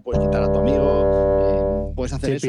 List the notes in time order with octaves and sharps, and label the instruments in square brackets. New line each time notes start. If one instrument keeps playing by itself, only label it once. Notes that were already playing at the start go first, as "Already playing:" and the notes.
[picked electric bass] D1 D3 G#3 [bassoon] G2